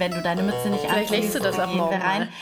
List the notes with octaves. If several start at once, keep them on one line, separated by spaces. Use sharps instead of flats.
E5
F#2
B2
D3
A#5
F2
B1
F#3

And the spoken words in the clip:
Wenn du deine Mütze nicht Vielleicht anziehst, du das ab morgen rein.